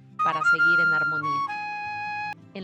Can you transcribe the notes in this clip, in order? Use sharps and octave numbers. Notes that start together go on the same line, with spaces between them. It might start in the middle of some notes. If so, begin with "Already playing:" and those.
D#6
C#6
D#6
F6
F6
C#6
G#5